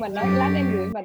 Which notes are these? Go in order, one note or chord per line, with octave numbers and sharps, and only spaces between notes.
F#2 G4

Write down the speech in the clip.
mà nó lát em gửi mà